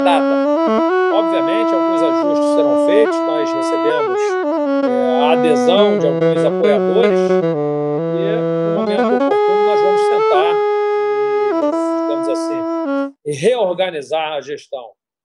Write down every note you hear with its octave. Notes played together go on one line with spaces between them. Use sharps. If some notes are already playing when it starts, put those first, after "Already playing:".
Already playing: C#4
D4
E4
A3
E4
F#4
E4
D4
F#4
E4
B4
A4
F#4
G#4
F#4
D4
E4
D4
C#4
C#4
B3
G#3
E3
E3
E3
F#3
G#3
F#3
G#3
F#3
F#3
E3
D3
E3
A3
G#3
B3
A3
B3
C#4
G#4
A4
F#4
G#4
E4
D4
E4
C#4